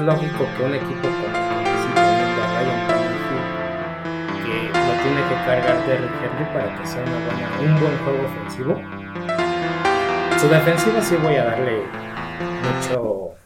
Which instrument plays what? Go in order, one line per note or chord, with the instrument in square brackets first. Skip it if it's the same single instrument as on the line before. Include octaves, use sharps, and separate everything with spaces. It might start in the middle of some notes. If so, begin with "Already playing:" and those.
Already playing: [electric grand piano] G4 G5
F3
A2
A2
F3
E3 F4 F5
A2
F4 F5
A2
G4 G5
A2
F3 F4 F5
F3
F3
A2
F3 E4 E5
D3
F2
F2
E3
E3
G2
E3
E2 F4 F5
E2
F3
E2
F5
D3 E4 E5
E2
D3
E2
G2
E3
E3
G2
G2
E3
E3
G2
G2
G2
G2
F3
E5
E2 F4 F5
E3
E2 G4 G5
E2
E3 F4 F5
E2
E3 F4 F5
C3
E3 F4 F5
A2
A2
A2
E2
F3
C3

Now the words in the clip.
lógico que un equipo como Tennessee, teniendo a Ryan Tannehill, que lo tiene que cargar Derrick Henry para que sea una buena, un buen juego ofensivo. Y su defensiva sí voy a darle mucho,